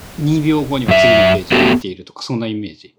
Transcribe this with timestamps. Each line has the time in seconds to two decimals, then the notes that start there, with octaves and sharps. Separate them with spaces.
0.88 F#2 E5
1.52 A3 B3 F#4 G4 A4